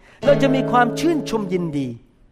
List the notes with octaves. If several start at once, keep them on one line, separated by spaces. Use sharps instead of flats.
D#3 A3 C#4 G#4